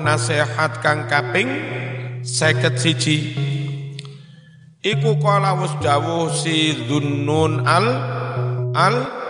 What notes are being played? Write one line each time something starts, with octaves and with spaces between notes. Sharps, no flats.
A#2
A#2
B2
A#2
B2
A#2
B2
C#3
C#3
D3
G2
A#2
D3
C#3
B2
A#2
B2
A#2
G2
A#2
B2
B2
B2
C#3